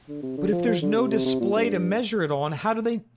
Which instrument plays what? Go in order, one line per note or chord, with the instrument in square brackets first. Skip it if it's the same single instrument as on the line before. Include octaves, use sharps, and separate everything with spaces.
[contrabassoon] D3
C3
D3
F3
F3
D3
C3
C3
C3
A#2
G2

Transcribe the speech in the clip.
But if there's no display to measure it on, how do they